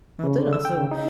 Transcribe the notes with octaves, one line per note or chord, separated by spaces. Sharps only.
C#3
D3
E6
G5
C#3
D#4